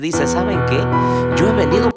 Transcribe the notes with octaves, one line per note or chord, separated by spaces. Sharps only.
E2
B2
E2 B5
E2
B3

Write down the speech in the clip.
dice, ¿saben qué? Yo he venido